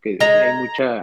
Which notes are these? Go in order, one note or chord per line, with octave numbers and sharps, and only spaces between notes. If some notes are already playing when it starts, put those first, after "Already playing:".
G#3 A#5